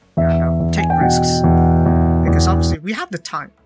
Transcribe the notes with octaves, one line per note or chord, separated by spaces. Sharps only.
E2 E5
E2
G#5
G5
B2 F#5
E2
E2
E2